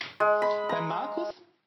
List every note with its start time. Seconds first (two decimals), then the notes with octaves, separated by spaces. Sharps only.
0.20 G#3
0.42 B5
0.69 A#5